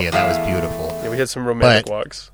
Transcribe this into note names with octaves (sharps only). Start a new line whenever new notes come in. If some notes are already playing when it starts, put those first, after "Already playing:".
E2 A3 G#4 E5 F5